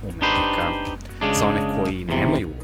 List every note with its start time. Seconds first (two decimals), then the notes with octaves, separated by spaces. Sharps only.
0.22 D4 D#4 G4 B4 C5
1.21 C#3 G#3 D4
2.09 E2 C3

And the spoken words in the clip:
umetnika. Za one koji nemaju